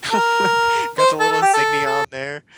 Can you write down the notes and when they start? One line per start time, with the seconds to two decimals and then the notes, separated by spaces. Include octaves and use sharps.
0.11 A#4
0.98 C5
1.20 A4
1.31 A4
1.42 G4
1.53 A4
1.86 A4